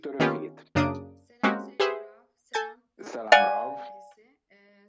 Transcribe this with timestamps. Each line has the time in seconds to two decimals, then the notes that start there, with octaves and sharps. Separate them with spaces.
0.20 D#3 A#3 B3 C#4 F4 G4
0.75 F#2 C#3 A#3 D4 D#6 D7
1.43 G#3 A#3 C4 C#4 F#4 G4
1.80 G4 G#4 B4 C5 E5 F#5
2.54 A4 G#5 G6 A6
3.32 D5 F5 F#5 G#5